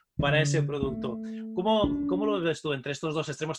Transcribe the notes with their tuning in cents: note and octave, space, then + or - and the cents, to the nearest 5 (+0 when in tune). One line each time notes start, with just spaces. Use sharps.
D3 -45
A3 +10
D4 -40